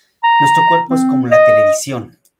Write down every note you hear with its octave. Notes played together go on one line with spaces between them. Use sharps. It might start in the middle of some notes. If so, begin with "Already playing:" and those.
A#5
C4
D#5